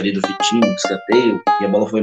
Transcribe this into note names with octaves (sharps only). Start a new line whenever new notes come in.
G4
G#4
D5
F5
A#4
G#4